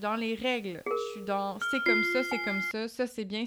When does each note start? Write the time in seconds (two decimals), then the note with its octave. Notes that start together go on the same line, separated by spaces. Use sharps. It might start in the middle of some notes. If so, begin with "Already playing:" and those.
0.86 G#4 A#4
1.62 F6
1.86 F4 C7
2.31 G#5